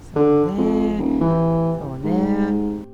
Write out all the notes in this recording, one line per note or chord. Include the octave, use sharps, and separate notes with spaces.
D3
F2
D#1
E3
G#2